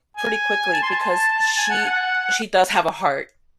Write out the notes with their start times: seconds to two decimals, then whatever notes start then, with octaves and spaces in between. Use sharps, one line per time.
0.17 G#5
0.73 A5
0.83 C6
0.91 A5
1.57 G#5
1.70 F#5
1.85 F#5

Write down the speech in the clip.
pretty quickly because she she does have a heart